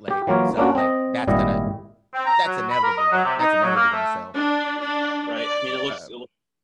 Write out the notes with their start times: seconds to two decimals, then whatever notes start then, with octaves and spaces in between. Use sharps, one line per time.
0.11 G4
0.27 E3 F#3 A#3 F4 C#5
0.57 A#3 C#4 D4 F4 F#4
0.75 C4 D#5
1.27 G#1 A#2 G3 E4 D#5
2.14 C4
2.25 A#5
2.46 F#3
2.71 B5
2.83 A#4
2.98 D#5
3.11 F#3
3.24 C3
3.39 D#4
3.63 F#3
3.76 A#3
3.92 A3
4.34 D4
4.81 D4
5.38 D5